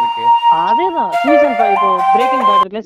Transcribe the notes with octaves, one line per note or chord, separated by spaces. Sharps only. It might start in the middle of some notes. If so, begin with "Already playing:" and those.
Already playing: A#5
F5
D5
F5
G5
C6
G5
C5
C6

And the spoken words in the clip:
இருக்கு. அதேதான் சீசன் ஃபைவ் இப்போ பிரேக்கிங் பேட் இருக்குல்ல